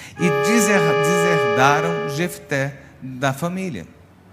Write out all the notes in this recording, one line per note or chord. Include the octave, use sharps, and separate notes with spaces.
G#4 D5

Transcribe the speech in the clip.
e deserdaram Jefté da família.